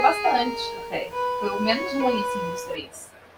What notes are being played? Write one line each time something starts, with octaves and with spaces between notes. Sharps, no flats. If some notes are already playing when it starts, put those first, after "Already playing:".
Already playing: G#4
A#4
B4
B4
C#5
B4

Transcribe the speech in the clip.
bastante até. Foi o menos ruim, assim, dos três.